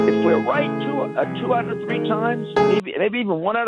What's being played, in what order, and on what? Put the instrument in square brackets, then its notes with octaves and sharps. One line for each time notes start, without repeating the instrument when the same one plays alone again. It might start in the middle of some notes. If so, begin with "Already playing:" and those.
Already playing: [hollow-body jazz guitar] A2 E3 A3 C4 [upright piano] G#4
[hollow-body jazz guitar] C#3 E3 A3
F2 C3 E3 G3
D#3 F#3 A#3 D#4
[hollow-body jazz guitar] C#3 F#3 A3 D4 [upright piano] G#4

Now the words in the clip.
If we're right two uh, two out of three times, maybe maybe even one out